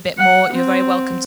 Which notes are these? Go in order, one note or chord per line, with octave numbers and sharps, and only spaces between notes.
F#5
C4